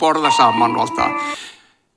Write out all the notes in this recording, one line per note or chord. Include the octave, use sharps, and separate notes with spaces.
A#5
E4
D4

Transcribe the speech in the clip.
borða saman og allt það.